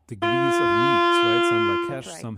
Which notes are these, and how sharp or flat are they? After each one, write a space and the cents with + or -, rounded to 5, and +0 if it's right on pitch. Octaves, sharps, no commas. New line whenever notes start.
F4 -20